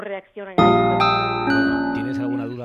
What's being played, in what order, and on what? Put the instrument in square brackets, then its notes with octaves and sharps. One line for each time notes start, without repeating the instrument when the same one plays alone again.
[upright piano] A#1 G3 [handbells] F5 D#6
[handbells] G5 D#6 E6
C#4 F#6